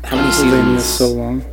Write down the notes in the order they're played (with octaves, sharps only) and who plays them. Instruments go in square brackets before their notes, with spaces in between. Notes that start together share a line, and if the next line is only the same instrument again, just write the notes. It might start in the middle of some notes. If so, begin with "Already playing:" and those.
[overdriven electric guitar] F#3 A4 [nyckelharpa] F4